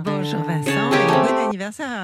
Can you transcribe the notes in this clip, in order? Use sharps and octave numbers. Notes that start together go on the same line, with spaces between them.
D3
C#3 C#5 A5
G#3 A#3 C#4 G4
A3 C4
G4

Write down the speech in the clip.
Bonjour Vincent et bon anniversaire